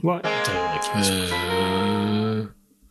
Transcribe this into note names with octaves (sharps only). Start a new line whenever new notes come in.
G#3 A#3 C4
G#5
F3 B5
A#4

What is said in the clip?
はいたような気へがします。ー